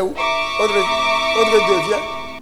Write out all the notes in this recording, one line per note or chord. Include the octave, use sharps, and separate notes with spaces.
E5 A#5 C#6 D6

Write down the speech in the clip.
où? Audrey. Audrey 2, viens.